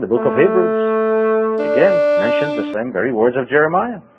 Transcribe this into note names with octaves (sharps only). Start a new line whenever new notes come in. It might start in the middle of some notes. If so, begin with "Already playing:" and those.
A3
D4